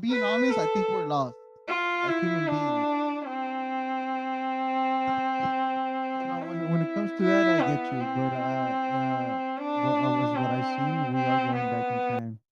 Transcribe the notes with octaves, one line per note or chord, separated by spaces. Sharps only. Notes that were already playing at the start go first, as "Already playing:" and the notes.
B4
A4
F4
E4
D4
C4
E4
E4
B3
C4
D4
C4
C4
B3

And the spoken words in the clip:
being honest, I think we're lost as human beings. Well, when when it comes to that, I get you, but I uh, what uh, was what I seen, we are going back in time